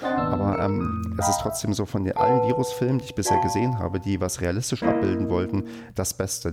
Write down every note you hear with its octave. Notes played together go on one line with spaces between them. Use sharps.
C4 D4 D#5 F#5 C6 A6
G#1 D#2 B3 D4 E6
A#4 E6 C#7
F2 A2 D#6
D#5 F5 G5 A#5 B5
A1 E5
A#4 B4 F#5 A5
F#4 D5 F5 G5 A5 C#6
A#3 E4 D#5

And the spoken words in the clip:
Aber ähm, es ist trotzdem so von den allen Virusfilmen, die ich bisher gesehen habe, die was realistisch abbilden wollten, das Beste.